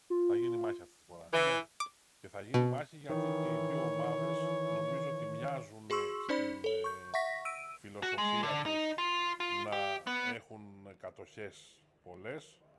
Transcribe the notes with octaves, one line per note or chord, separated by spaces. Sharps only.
F4
E3
D6
B2
D#3 E3 C#5
F#4 G#4 C6 C#6 E6
C#4 D#4 C5 D5 B5
A4 C#5
C#6 G6
E5 F#5 C#6 A#6 B6
E6 D7 D#7
F#4
G#3
D3
D#4
F4
F4
G4
B3